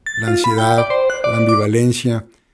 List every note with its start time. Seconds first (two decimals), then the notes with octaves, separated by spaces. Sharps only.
0.06 A6
0.28 F4
0.44 B5
0.58 G5
0.78 D5
0.90 C5
1.10 F#6
1.24 D5
1.49 D6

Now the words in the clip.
la ansiedad, la ambivalencia,